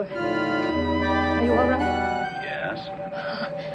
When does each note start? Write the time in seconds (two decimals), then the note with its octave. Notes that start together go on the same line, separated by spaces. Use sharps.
0.15 A2 D#4 F4 B5 F6
0.71 E2
1.02 D5 G5 D6
1.46 A2 C3 D5
1.79 B2 G3 F#5 F#6
2.24 G6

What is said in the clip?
Are you all right? Yes?